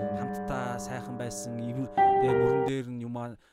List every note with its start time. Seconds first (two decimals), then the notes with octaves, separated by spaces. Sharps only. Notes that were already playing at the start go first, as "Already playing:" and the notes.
Already playing: G#2 G3 D5
1.97 G4 G5
2.28 A#4 A#5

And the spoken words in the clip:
Хамтдаа сайхан байсан. Тэгээ мөрөн дээр нь юмаа